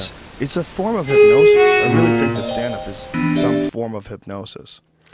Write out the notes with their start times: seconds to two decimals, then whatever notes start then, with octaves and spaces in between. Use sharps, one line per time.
1.06 G#4
1.56 F#4
1.90 A#2
2.36 D5 D#5
2.49 C5 G5
3.14 E3 B3 D4 D#4
3.35 D4 G4 D5 E5